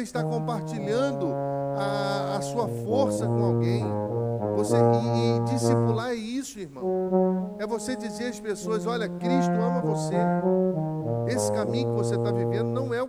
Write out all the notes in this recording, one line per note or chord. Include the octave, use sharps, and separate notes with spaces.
D#3
C#3
A#2
G#2
A#2
G#2
A#2
G#2
A#2
A#2
A#2
F#3
F#3
G#3
F3
F3
D#3
F3
F#3
D#3
A#2
G#2
A#2